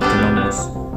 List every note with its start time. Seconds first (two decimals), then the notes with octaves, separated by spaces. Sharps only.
0.01 G3 B3 D4 G4
0.19 B3
0.37 B3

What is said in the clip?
pequeno almoço,